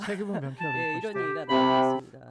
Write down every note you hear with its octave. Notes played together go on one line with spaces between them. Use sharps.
A5
G4
C3 B5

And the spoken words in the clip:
책임은 면키 어려울 예, 것이다. 이런 얘기가 나오고 있습니다.